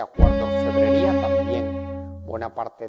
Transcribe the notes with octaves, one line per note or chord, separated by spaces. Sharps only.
F2 G#3 C#4